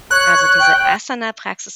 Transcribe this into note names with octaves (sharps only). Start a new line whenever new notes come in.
C#5 F#6
G5